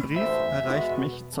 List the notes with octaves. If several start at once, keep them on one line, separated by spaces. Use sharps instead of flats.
A1 D2 C5 E5
G#3 B3 F#4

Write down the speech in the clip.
Brief erreicht mich zu